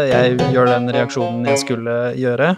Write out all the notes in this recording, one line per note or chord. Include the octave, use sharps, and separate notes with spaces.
D3 F#3 A3
C#3 F3 B3
B3
C#3
F3
C#3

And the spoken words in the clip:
Jeg gjør den reaksjonen jeg skulle gjøre.